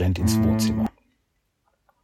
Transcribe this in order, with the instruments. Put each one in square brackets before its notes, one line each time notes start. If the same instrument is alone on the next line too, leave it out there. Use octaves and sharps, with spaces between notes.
[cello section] A2